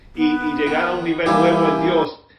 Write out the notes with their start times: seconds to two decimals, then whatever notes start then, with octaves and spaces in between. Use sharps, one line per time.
0.16 B3
0.67 D#3
1.26 E3 G3 A#3 D4 E4 G4 G#5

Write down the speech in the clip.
y, llegar a un nivel nuevo en Dios